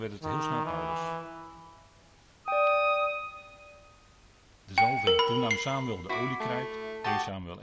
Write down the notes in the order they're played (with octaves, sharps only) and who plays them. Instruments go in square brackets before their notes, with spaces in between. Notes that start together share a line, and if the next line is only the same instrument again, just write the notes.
[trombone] D#3
E3
[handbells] D5 G5 [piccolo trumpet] D#6
[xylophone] G5
A#4
B5
C7
[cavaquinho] E4 D6 [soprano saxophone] F#4
[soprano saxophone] A3
[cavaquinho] F#4 G4 D#6 [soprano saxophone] A5